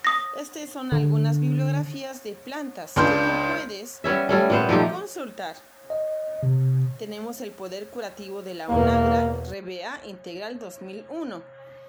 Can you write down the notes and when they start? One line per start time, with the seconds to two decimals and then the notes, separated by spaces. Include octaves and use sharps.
0.05 D#6 A#6
0.92 D3
2.96 C#2 C#3 D4 C6 F6 G6
4.04 G3 B3 C#4 E5
4.29 G3 A3 C#4
4.50 A#2 B3 C5
4.69 F3 A3 D#4 G4
5.90 D#5
6.43 C3
8.69 E2 B2 A#3